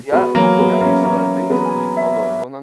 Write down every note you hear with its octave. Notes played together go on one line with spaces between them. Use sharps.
G#3 B3 F#4
F#3 A#3
G#5
G#3 B3
E5
A#3 C#4
A#3 C#4 B4
F#4
G#3 B3
G#5
E5
B4